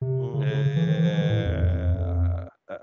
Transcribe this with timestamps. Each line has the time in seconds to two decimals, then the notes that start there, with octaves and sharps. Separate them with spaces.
0.01 C3
0.34 C#3
0.50 C#3
0.65 C#3
0.76 E3
0.87 D#3
0.97 E3
1.06 F3
1.14 E3
1.21 D#3
1.30 A2
1.46 F2
1.62 F2
1.94 F2